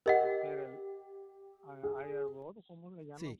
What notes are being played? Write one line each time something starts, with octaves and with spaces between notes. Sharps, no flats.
G4 A#4 D#5 F#5
G#4